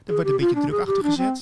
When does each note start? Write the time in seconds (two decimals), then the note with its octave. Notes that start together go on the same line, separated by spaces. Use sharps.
0.09 G#4
0.24 G4
0.40 F4
0.55 D4
0.71 G#4
0.86 G4
1.03 D4
1.18 C4